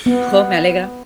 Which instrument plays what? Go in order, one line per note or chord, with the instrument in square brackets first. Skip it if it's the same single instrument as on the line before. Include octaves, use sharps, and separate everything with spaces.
[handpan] B3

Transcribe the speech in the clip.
Jo, me alegra.